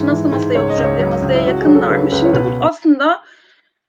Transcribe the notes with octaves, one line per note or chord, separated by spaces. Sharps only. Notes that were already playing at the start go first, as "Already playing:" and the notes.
Already playing: G#2 E3
E3
G#2
C#2 C#5
D#5
C#2
C#5
F#3
C#2
E4
C#2 F#4
G#4
F#3
A4
C#3 B4
C#2 B4
C#5
B2 B4